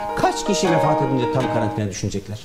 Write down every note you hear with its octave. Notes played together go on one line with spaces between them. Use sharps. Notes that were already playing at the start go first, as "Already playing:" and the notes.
Already playing: G#3 D#4 G#4
A#4
A#4
A#4 D#5
G#3 D#4 G#4 C#5 F#5
A#4 D#5
A#4
A#4
A#2 G#3 D#4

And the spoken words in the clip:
kaç kişi vefat edince tam karantina düşünecekler?